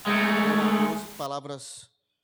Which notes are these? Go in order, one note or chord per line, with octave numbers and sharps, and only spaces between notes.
G#3 A3